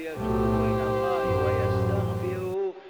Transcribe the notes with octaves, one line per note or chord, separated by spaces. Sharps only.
B1 A2 A3 G4 C5
A1 F#2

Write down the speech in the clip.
يتوب إلى الله ويستغفره